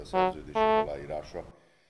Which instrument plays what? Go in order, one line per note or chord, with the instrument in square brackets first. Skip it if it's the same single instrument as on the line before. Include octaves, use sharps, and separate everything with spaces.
[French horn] F#3
A3